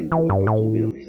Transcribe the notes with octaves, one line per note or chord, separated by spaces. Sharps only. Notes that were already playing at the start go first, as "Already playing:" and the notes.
E3
G2
A2